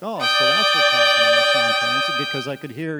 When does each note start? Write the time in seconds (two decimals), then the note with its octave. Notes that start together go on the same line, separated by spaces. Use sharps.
0.21 D5 G5 D#6